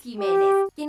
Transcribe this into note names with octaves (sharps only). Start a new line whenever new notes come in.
G4